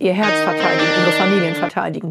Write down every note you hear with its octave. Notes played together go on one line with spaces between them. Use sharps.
D#3 D#4
C4
D4
D3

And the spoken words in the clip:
ihr Herz verteidigen, ihre Familien verteidigen.